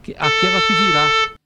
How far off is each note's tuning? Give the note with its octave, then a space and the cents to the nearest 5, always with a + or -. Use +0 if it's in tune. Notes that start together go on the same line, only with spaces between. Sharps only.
A4 +15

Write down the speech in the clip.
aquela que virá